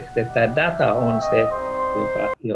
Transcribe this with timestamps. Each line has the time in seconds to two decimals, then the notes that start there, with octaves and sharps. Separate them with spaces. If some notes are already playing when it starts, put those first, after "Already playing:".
Already playing: F#5
0.24 G3 D#4 G4
0.56 E5
0.89 A3 C4 F#4
1.21 D#5
1.53 G3 C4 D#4 C5